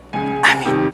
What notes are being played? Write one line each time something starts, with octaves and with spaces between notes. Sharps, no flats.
C#2 C#3 G#3 G#5
F2 C3 D#3 G3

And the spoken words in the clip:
Amin.